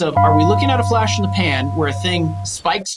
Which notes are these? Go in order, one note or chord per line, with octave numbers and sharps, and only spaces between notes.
G2 F5 B5